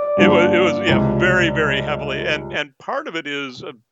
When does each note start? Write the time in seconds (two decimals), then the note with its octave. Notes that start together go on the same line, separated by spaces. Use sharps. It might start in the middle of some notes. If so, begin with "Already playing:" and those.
Already playing: D5
0.17 G2 D3 F3 A#3
0.87 C#2 C3 F3